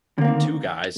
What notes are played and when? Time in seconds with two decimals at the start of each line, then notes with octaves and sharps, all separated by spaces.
0.18 D3
0.21 A#3
0.24 C4
0.28 D#3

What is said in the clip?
two guys.